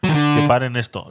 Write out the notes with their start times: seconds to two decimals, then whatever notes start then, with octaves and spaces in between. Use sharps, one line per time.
0.04 F#3
0.09 D#3
0.14 D3